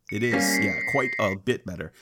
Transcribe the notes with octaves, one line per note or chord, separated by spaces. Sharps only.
C#7
B6
G3 A#3 C#4 A#6
C7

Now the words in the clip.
It is, yeah, quite a bit better.